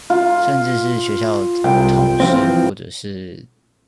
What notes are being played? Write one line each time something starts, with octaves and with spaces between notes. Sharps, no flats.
F4
C2 G5
E3 F3 C4